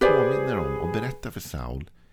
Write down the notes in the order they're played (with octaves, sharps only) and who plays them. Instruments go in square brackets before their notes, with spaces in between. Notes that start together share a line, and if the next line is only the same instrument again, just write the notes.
[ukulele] G4 C5 D5 [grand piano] G#4 B4